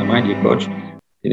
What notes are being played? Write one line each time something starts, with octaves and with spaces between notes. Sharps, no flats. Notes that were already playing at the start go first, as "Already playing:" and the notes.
Already playing: G#2 E3 G3 C4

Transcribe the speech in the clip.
amai, die coach, die